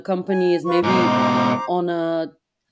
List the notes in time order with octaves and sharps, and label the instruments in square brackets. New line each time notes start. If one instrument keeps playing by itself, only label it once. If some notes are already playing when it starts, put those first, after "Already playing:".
[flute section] G#5
F4 B4 C#6
[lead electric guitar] G#2 B2 [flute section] C5 A#5 D6